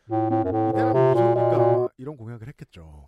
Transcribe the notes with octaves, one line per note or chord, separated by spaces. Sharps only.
A2 F4
A2 C4
F#2
A2 A4
A2 C5
C3 F4
A#2 F#4
A#2 D#5
A#2 F#4